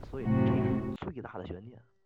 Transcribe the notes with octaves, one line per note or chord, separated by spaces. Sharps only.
F#2 A2 C3 F#4